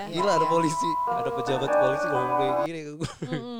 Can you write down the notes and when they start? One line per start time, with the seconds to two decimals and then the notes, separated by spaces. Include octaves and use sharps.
0.17 E5 B5 C6
1.07 A#3
1.46 D#4 F#5 A5 A#5
1.67 D4 C#5 G5 G#5
2.14 B3 B4
2.48 E4 G#5